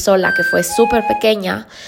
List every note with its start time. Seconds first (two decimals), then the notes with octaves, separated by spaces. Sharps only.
0.23 G6
0.70 G#5